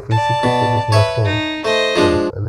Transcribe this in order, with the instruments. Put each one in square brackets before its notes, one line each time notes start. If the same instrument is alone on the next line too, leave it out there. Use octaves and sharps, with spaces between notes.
[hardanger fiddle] D5 A5
[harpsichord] B2
[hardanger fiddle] B4 [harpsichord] C#5 E5
[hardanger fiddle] D#4
[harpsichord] A3 [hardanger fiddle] C5 D#5
[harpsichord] F3 G#3 D4